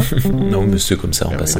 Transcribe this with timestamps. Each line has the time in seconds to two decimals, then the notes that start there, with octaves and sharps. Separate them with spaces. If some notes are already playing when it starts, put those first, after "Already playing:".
0.25 G3
0.33 C3
0.41 G3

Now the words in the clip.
Non, mais c'est comme ça en passant.